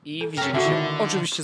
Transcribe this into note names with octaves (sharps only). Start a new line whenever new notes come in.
A4
C#4 A#4 G5
D3 F#4 A4 E5 C#6
D#3 E4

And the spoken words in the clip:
i widzimy się oczywiście